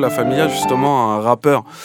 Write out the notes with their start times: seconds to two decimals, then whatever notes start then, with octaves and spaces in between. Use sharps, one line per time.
0.05 D3 E5
0.23 G3 C4 F5
0.42 D3 G5
0.62 G3 C4 A5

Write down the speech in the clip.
La Familia, justement, un rappeur